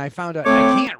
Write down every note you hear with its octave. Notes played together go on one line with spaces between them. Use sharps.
A3 C4 C#5 D6